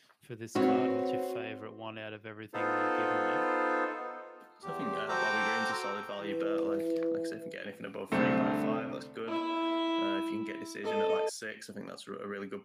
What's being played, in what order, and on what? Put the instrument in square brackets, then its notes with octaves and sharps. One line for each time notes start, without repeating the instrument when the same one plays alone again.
[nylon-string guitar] C4 F#4 B4 C#5
[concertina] B3 D#4 F4 A4 C5
[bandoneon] E2 G4
F#4 A4 C5 G5 A#5 D6
[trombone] E3
[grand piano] C2 A3 C4 [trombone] D3
[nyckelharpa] E4 E5
A4 D#5